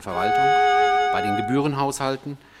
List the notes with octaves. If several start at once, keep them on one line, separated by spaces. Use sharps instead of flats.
G#4 F#5